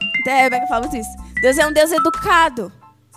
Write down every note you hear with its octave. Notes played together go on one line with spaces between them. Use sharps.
F7
C7
C7
F#5
B6
A6
E6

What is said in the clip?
Até Rebeca fala muito isso. Deus é um Deus educado.